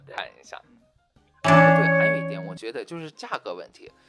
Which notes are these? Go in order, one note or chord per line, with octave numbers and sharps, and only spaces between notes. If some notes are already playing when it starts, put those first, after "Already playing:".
E3 C#4 D4 C#5